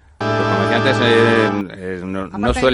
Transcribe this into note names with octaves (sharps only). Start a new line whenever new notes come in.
A2 G#3 D4 E4 G4